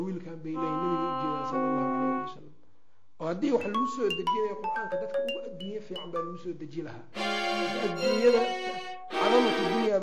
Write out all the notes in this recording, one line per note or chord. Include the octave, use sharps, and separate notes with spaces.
C4
C4 F#4
E7
C#6
F7
B5
A5
G6
C#5
C#5
F7
F#7
F#7
D6
G#3 F4 C#5 D5 F5 G5
B3 C5 F6
F#4
D#4 E4 F#4 G4 A#4 G5